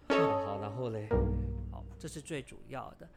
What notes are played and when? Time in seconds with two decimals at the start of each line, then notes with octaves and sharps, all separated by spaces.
0.10 C#4 A4 C#5 D#5
1.11 B1 G2 A#3